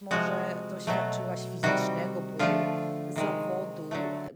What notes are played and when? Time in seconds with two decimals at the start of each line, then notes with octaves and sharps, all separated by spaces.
0.11 C3 F3 G#3 F#4
0.87 B2 F#3 A3
1.63 C3 D#3 G3 F#4
2.39 D3 F3 A3 F4
3.16 C3 D#3 G#3
3.91 D3 F#3 A3